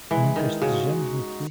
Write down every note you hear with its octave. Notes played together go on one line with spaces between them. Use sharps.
E3 G#3
D#3 D#4
C#3 F#4